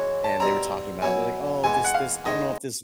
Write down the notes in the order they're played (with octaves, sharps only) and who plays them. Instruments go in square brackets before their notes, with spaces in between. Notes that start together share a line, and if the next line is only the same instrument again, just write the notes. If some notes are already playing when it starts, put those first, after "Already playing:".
Already playing: [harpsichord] E3 G#3 C#4 F#4
[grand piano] A5
[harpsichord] B2 G3 C4 E4 [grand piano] A#5
[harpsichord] B2 F#3 B3 E4 [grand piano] G#5
[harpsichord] E3 G#3 B3 [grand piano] G#5
[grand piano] G#5
F#5
F5
[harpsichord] D#3 G#3 B3 D#4 [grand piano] D#5